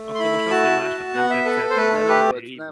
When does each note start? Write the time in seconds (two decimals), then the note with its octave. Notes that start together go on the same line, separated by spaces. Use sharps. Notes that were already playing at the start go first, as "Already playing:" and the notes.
Already playing: A3
0.15 C6
0.19 E4 B5
0.50 F#4 A5
0.82 F#4
1.14 B3 F#5
1.30 E5
1.45 A4 B4
1.70 C5
1.77 A3 B4
1.93 A4
2.08 G4 B4